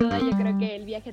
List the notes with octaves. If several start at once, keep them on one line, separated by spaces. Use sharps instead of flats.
A#3
G2
C4
G3